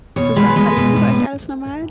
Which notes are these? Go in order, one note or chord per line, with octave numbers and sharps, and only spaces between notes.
B2 C#5
G#3 B4
G#3 B4
B2
A2